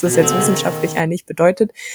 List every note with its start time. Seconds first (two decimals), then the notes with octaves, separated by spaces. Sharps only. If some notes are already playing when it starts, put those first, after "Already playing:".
0.06 B2
0.14 D3
0.23 C4
0.31 C#3
0.40 D#3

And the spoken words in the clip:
das jetzt wissenschaftlich eigentlich bedeutet,